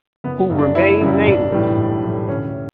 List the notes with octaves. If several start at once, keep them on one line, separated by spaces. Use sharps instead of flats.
F#1 B3
F#2 C#3 G3
D4
F#1 E4
F#2 C#3 G3
B1 D4
A2 E3 G3
B1
A2 E3 G3
D2 C#4